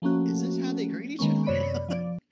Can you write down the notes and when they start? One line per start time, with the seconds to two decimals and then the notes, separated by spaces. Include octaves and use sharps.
0.02 F3 A3 A#3 C#4 F#4
1.19 D#3 G#3 A#3 B3 C#4
1.47 F#2 C3 C#5 D5 B5
1.89 F3 D5